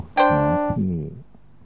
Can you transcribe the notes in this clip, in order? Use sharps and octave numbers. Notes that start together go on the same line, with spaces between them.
D4 C5 G5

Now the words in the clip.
หาที่